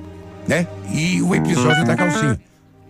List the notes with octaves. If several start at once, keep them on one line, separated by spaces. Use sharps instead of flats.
D#2
B2
F#5
A#2
D4
A3